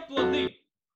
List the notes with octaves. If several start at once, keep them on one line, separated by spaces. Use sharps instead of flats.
F2 F#4